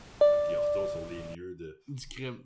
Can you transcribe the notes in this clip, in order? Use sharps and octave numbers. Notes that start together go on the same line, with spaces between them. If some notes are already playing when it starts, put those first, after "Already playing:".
D5